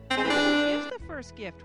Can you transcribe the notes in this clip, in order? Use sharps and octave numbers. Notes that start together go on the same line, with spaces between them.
C4
G#3
E3
D4